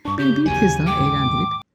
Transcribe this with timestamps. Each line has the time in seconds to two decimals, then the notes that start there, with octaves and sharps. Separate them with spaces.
0.05 G2 D4 C#6
0.18 C#3 G4 G6
0.46 D#2 D#3 F#3 G#5
0.86 G5 D6
1.00 G#2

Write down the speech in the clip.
beni bir kez daha eğlendirip